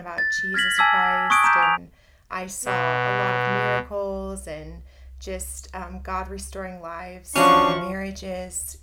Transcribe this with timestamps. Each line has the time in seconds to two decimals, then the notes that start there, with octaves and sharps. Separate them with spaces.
0.18 A6
0.54 F6 G#6 A#6 B6 F#7
0.78 G#5 A5 D6 E6 G#6 B6
1.30 C#6 D#6 F#6 G#6 D7
1.44 A#5 D6 G6 B6
1.58 G#5 F7
2.65 B2
7.36 E3 F3 C#4 D4 F#4 F5 C#6